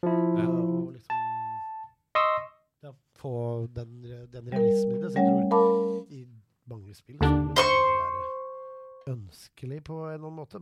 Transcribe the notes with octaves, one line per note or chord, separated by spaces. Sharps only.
F3 E4
A5
D#5 C6 C#6 D#6 E6
G3 A#4
G3 A3 C#4 C#5 F#5
A#4 F5 A5 B5 D6
D#2 D3 D4
C5 C6 C#6